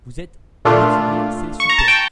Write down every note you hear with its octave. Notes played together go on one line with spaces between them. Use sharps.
A#2 A3 D4 F4
C#6
A#5
A5
G5